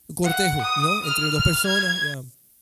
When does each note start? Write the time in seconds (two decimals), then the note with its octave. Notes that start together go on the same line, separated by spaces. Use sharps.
0.24 F#5
0.62 D#6
1.06 F6
1.38 F6
1.67 G#6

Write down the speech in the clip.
cortejo ¿no? entre dos personas. Um,